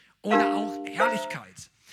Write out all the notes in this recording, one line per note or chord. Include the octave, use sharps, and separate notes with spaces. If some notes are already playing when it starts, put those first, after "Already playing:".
D4 G4 A#4 F5 A5
C5 E5 A#5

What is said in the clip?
oder auch Herrlichkeit.